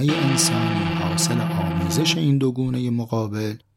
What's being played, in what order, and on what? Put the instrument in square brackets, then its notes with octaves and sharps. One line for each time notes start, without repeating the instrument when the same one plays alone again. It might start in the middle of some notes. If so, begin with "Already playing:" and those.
[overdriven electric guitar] E3 F3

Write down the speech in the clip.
انسانی حاصل آمیزش این دو گونه مقابل